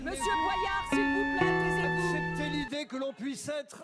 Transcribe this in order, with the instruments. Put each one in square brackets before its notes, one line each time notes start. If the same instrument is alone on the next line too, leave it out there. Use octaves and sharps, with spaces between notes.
[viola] A#5 C#6
[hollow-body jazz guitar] C#4 [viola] A5
[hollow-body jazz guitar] E3 F#4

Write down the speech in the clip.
Monsieur Boyard, s'il vous plaît, taisez-vous. Acceptez l'idée que l'on puisse être.